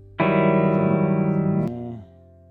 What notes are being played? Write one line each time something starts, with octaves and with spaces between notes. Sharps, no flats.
D#3 F#3 G3 E4